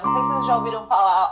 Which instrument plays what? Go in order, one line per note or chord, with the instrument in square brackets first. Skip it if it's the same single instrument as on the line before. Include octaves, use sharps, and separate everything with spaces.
[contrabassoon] C#2 [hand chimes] A#5 C6 D6